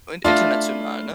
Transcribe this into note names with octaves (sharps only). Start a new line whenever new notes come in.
A3 D4 E4 F4